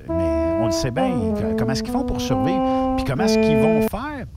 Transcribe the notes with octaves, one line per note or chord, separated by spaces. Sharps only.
E4
C4
B3
A3
G#3
A3
B3
C4
A3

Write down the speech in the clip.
Mais on le sait bien, co- comment est-ce qu'ils font pour survivre, puis comment est-ce qu'ils vont faire,